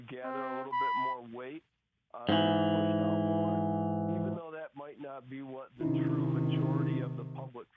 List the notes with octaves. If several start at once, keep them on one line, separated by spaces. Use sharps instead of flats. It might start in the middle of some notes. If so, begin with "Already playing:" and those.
C4
B5
G#2 E3
C3 D#3 C#4 D#4 E4